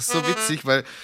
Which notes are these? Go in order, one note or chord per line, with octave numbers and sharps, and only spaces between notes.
B3
B3
A3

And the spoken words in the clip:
so witzig, weil